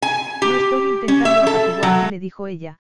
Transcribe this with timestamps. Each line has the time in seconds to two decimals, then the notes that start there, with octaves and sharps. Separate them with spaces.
0.02 G#5
0.42 G4
1.08 C#4
1.25 E5
1.47 A4
1.83 F#3